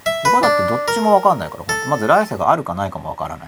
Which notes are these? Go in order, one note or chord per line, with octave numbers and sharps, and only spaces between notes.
E5
B4
D4
A#4
A4